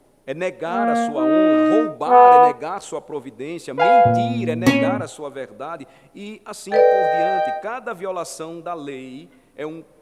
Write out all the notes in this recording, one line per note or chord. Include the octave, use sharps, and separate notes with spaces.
A#3
D#4
B3
B4 F5 G#5
A#2
C#4
A4 B4 D5 D#5 G5